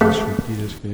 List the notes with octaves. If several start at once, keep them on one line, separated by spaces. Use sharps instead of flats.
A3